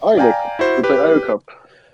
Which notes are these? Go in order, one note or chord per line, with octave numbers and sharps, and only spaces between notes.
D5 F5 G5 G#5 A#5
E4 F#4 C5
G4 B4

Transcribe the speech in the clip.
Ivory Cup. We played Ivory Cup.